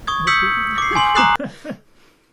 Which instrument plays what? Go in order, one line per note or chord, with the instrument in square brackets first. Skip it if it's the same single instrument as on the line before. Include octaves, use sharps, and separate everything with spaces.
[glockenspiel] C#6 D#6 G#6
D#6 E6 G6 B6 C#7 F#7
D6 C7
G#5 C6 F#7
A#5 D6 D#6 F#6 C7 F#7